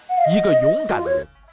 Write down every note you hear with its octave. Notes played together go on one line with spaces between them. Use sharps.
F#5
F5
D#5
F#4
F4
C#5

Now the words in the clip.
一个勇敢的人